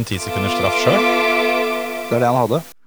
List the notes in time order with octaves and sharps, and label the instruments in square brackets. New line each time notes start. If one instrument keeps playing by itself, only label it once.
[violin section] B3 F4 A4 E5 D6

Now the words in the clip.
en ti sekunders straff sjøl. Det er det han hadde.